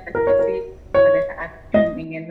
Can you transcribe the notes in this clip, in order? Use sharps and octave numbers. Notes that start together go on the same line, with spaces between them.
A#4
C#5
A#4
C#5
D#5